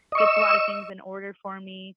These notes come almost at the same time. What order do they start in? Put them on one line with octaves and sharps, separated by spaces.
D#5 C#6 E6